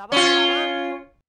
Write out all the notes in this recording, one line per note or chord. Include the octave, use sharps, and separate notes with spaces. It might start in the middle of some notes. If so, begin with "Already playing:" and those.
C#4 F4